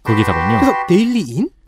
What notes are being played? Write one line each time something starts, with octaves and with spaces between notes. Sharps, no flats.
F#4 G4 B4 G5 A5 C6